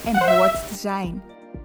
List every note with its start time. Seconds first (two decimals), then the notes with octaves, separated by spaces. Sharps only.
0.14 F#5
0.21 C5
0.28 E5